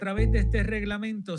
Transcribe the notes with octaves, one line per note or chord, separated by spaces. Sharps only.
A1